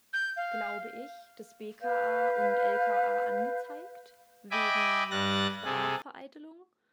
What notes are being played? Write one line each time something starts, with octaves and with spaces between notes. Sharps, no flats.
G6
F5
B4 F5 G6
D#5 E5 G5 G#5 B5 D6
G2 G3 F#6 A6 A#6
C3 G#4 A4